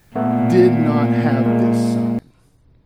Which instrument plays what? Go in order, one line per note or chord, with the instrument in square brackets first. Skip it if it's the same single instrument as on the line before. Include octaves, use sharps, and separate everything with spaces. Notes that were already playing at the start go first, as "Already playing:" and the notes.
[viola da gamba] A#2 [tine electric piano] A3 B3
[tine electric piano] G#3 A#3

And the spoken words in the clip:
did not have this sign.